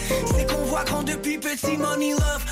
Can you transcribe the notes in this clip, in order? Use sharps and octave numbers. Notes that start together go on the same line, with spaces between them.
E2 E3 C5
A#4
C5
G#2 F3
G#2 E3 C#5
C#5
C5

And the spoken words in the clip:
C'est qu'on voit grand depuis petit money love.